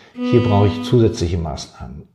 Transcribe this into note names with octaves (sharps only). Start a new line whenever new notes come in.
B3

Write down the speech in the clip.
hier brauche ich zusätzliche Maßnahmen.